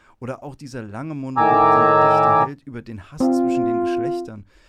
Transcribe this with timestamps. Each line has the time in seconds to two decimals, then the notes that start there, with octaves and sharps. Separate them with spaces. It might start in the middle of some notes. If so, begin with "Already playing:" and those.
1.37 A2 D#3 G#5 A#5 D6 E6
3.20 C4 F4